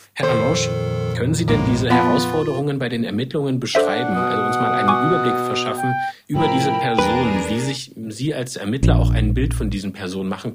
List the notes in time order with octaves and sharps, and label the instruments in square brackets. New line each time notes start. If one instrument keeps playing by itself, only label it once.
[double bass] F2 A#2 [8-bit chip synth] D#3 A4 [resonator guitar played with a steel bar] C5
[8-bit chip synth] A#1 A2 G#3 [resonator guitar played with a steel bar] A#3
[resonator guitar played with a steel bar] F3 B3 [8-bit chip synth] F4
[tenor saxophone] D4 [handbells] A4 C5 E5 [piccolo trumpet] F#5
[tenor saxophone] B2 [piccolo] D#6
[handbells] G#5 C#6 D6
[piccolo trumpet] G5
[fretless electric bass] A2 F3 [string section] E4 A#4 B5 [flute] G5
[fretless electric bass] E2 [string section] D4 G#4 A#4 [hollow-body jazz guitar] B4
[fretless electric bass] A#1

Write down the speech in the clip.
Herr Allange, können Sie denn diese Herausforderungen bei den Ermittlungen beschreiben, also uns mal einen Überblick verschaffen über diese Personen, wie sich Sie als Ermittler auch ein Bild von diesen Personen machen